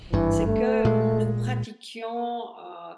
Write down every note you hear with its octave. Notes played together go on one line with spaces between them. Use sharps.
G#1 G2 E3
A3
A#2 G#3